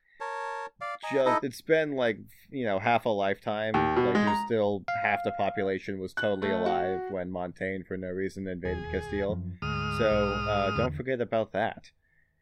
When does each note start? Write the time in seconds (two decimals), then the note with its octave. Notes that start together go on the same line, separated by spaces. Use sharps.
0.20 A#4 C#5 A5
0.81 D5 F5
1.03 D#5 G#5 A#5
1.25 D#4 E4 A4 D#5
3.74 D#2
3.96 B2
4.15 G#3
4.27 A#5
4.88 F5
6.17 F#6
6.42 A3
6.66 F#4
8.65 E1 D#2 G#4
9.29 F#2 F3
9.62 D2 G#2 D#6 F6
10.11 B1
10.75 E2 D3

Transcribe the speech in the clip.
just it's been like you know half a lifetime. Like there's still half the population was totally alive when Montaigne for no reason invaded Castile. So uh, don't forget about that.